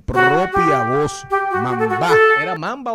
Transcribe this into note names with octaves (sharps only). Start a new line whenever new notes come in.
F#4
G4
G4
F#4
F#4
A4
F#4
A4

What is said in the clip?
propia voz. Mamba. ¿Era Mamba